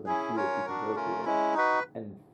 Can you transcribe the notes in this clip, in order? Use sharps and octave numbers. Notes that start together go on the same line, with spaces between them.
C#4 E4 G#4
C#4 F4 A#4 C#5
D4 F#4 A#4
A3 C#4 F4 A#4
G#3 C#4 E4
D#4 F#4 B4